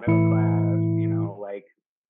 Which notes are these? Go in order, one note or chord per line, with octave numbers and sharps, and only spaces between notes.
A2 E3 E4 C#7